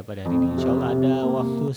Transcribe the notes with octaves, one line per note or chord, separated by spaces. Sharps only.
F2
C3
C3
A#3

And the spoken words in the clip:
pada hari ini insya Allah ada waktu